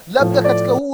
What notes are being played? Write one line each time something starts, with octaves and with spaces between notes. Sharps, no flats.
A2 F3
D5